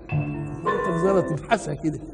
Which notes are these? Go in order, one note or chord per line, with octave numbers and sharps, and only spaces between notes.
D2 E7
E4
G#4 A#4 B4 C6 C#6 A6
E5
C4 E4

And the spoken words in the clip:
طب ما أنت بزاره تبحثها كده.